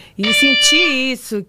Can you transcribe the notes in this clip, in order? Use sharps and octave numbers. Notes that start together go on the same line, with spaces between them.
D5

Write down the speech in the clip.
E sentir isso.